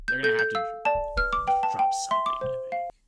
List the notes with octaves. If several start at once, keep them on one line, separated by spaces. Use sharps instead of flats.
G6
A4 G6
G6
F5 E6
D5 A5
B4 F6
D6
B4 G5
A5
G5
E5 C6
D6
C5
F5